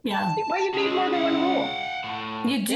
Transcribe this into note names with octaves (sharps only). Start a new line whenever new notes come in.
A5
C#3 G#3 G#4
F5 F#5
A2